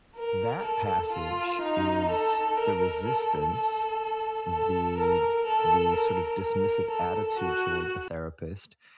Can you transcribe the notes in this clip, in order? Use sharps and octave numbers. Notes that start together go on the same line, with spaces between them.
A#4
A4
F4
D#4
A4
A#4
A4
A4
A4
A#4
A4
A#4
A#4
A4
F#4